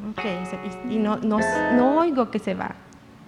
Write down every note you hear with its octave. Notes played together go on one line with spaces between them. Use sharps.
F#3 F#4 G#4
B3
F2 A3 G#4 C5 E5 A5
D#4 B4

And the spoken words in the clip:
ok, y, no, no, no oigo que se va.